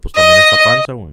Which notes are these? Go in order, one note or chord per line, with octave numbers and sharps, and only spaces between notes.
D#5